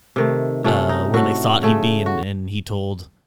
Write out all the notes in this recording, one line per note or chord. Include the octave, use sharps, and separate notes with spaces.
C3 D#3 A3
C3 F3 A3 C#4
D#4
A2 A3 F#4
C#3 A3
F#4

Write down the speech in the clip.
uh, where they thought he'd be. And, and he told